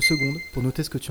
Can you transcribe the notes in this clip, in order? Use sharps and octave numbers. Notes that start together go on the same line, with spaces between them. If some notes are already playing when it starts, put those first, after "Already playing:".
C7